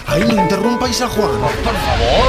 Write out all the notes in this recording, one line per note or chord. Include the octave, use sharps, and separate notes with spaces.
D5
A4
B4
G#4
A4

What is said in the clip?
Ay, no interrumpáis a Juan.